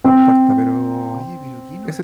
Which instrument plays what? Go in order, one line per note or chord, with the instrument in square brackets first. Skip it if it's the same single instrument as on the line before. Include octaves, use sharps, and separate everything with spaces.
[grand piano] C4